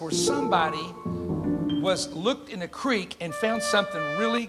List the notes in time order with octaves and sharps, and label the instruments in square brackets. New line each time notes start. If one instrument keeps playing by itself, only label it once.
[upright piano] F3
A4
C#6
F2
G#1
D4
G7
[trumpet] D5
D5